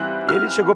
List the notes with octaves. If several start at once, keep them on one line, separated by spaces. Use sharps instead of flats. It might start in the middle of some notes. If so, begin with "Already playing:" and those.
Already playing: E3 G3 C4 E4 F#6
F6